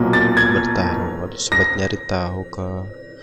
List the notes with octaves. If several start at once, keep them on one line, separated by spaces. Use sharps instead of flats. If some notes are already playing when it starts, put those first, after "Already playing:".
Already playing: B1 A#2 F#3
A6
G#6
A#6